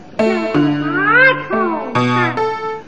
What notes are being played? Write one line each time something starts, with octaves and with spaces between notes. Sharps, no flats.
A3
D3
A3
B2
A4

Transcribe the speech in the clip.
叫做马头山。